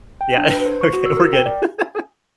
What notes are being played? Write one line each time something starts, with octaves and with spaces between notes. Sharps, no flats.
G5
D4
B4
C5
C#6
F#4
E6
A#4
G5
D5